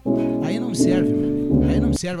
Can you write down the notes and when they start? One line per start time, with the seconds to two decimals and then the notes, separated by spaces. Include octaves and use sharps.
0.05 B2 G#3 C#4 E4
0.77 B2 A3 D4
1.49 D2 C#3 G#3 B3 D4